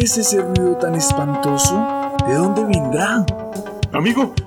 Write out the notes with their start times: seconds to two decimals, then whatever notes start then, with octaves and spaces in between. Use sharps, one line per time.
0.10 B3
0.96 C#4
1.25 C#4
2.10 C#4
2.67 A3
2.97 A3
3.24 A3
3.53 G#3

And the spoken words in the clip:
es ese ruido tan espantoso? ¿De dónde vendrá? Amigo,